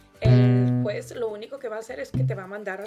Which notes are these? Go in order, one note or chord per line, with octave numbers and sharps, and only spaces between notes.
B2
C3